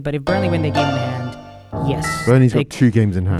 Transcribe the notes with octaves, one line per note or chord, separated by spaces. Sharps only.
G1 D#4 C5 G5
D5 F5 A5
A#1 D#2 D#3
E6 A#6 B6